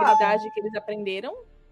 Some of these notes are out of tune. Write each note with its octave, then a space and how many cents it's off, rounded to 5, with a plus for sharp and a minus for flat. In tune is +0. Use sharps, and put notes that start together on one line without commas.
A5 -25